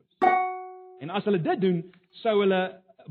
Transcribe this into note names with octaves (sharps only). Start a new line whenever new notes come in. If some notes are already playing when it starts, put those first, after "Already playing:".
F#4 F#5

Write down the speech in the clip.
is. En as hulle dit doen, sou hulle 'n